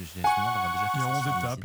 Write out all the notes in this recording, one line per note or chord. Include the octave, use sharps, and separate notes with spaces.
F#5 G#5 C#6